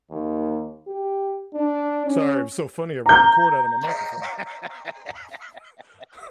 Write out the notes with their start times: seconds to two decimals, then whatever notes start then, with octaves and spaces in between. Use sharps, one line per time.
0.11 D#2
0.87 G4
1.54 D4
2.06 C#4
3.06 A#5 G6